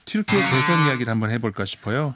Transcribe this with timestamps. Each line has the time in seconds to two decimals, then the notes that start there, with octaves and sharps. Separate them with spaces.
0.29 A2
0.37 C#3
0.44 F#3
0.52 D3